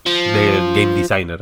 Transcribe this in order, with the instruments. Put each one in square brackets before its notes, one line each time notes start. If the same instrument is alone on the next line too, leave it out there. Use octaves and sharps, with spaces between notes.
[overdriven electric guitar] F3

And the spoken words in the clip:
de game designer,